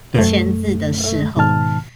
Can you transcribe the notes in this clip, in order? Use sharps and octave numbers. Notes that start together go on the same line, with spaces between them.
F#2 A3
G#2 B2 D#3 A5 F6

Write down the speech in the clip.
签字的时候